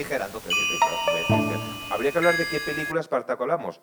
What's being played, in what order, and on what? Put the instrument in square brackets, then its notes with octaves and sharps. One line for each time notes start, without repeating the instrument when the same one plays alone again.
[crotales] D6 D#7 F#7
[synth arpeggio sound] E5 A#5
D5
A2 A3 D4
[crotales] G#6 C7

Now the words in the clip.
tijera, entonces, Sí, sí, dices. pero bestial. Habría que hablar de qué película Espartaco hablamos.